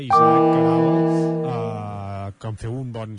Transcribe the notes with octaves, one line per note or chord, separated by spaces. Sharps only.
E3 A#3 A#4 D#5 G5 D6